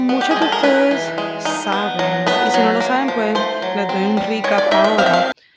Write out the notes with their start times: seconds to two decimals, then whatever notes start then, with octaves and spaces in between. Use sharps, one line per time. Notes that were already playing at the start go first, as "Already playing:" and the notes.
Already playing: G3
0.09 B3
0.21 G4
0.31 G#4
0.36 G#3
0.42 A4
0.52 A#4
0.63 G#3 B4
0.91 E3
1.18 G#3
1.45 D#4
1.72 B3
1.99 F#3
2.27 B3 B4
2.54 F#3
2.80 A#3
3.08 F3
3.35 A3 C5
3.62 F#3
3.89 C4
4.17 G3
4.44 G#3 C#5
4.58 D5
4.71 D#4 E5
4.84 E5
4.98 C4 F5
5.06 E5
5.13 F5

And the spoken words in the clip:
muchos de ustedes saben, y si no lo saben, pues les doy un recap ahora.